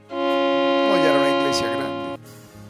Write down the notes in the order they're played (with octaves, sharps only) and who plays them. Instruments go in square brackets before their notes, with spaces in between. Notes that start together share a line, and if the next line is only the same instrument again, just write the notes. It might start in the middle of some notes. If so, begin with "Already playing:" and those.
[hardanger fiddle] C#4 F4